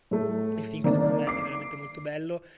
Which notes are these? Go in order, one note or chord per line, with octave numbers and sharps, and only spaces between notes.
A2 A3
D#3 A#3 C4 D4 D#4
D6 C7